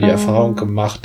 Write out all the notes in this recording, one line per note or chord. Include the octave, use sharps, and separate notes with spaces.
G#3